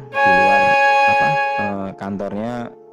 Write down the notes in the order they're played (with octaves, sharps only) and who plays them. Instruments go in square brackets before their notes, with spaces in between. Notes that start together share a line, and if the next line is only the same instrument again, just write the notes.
[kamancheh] C#5 G#5